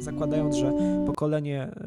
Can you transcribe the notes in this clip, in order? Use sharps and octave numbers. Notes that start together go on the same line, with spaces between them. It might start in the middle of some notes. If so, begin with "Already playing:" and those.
Already playing: C#3 B3 F#4
C#3 D4
B3
F#4
F#3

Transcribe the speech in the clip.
Zakładając, że pokolenie